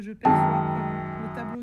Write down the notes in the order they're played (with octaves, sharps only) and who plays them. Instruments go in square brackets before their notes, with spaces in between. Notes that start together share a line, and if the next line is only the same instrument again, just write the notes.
[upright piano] F#2 D#3 G#3 [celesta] G5 A5